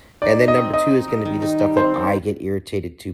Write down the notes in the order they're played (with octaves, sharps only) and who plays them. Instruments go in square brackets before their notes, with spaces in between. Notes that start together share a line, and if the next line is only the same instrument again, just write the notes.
[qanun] D#4 [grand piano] D5
[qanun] D#4
[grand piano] D#5
[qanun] C4
[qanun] D#4 [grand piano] D#5
[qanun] D#4
G3
D#3
D#4
G3
[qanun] C4 [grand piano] C5
[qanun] D#3